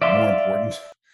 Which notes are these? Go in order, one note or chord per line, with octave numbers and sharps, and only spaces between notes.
D5 E5 F5 C6